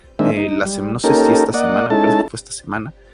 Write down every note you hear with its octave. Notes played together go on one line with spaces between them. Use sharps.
D#3 G#3 A#3 C4 D4 E5
D#4
G3
A#3 C#4 D#4 G4 A4 A#4
A#3 D5 D#5 F#5
G#3 C#4 D#4 E4 A4 A5